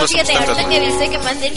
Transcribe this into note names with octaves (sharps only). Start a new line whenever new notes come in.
C#3 C4 C#4
B2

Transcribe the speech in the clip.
no, somos fíjate, tantas ahorita que dice que manden